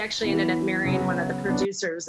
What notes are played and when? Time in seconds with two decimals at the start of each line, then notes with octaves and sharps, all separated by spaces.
0.22 E3 B3 E4
0.84 C#3 F#3 B3
1.46 F#3 B3 D4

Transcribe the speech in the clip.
actually ended up marrying one of the producers